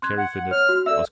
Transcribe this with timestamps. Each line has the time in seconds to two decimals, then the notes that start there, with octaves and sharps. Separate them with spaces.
0.02 C6 F#6 G#6
0.18 F#5
0.51 C#5 F6
0.69 F#4
0.86 A4 D5 E5 E6